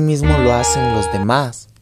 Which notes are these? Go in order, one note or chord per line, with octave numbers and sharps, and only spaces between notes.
D#2 D4
A#4 G#5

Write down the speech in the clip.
mismo lo hacen los demás.